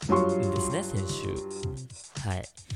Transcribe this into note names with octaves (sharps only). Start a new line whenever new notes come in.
G2 F#3 F4 C6 C#6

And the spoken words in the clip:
んですね、先週。はい。